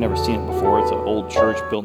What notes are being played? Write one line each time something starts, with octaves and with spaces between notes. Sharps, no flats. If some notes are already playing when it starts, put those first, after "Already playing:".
Already playing: E2 C#3 E3 F#4
A4
F#4
G4
A4
B4
C#5